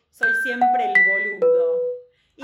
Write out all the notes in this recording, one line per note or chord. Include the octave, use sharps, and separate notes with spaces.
G6
F#5
B6
B4